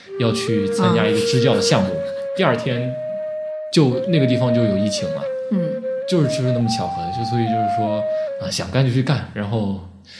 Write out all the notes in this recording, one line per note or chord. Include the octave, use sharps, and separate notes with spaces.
G4
A#4
C#5
D#5
C#5
D#5
C5
C#5
D#5
C#5
C#5
C5
C5
C5
C#5
D#5
D#5
G5
F5
D#5
C#5